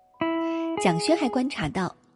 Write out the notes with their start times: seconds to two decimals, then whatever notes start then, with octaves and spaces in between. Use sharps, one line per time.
0.21 E4
0.77 G#4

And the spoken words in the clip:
蒋勋还观察到，